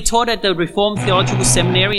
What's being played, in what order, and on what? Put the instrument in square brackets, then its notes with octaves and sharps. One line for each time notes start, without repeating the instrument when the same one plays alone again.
[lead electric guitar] C2 B2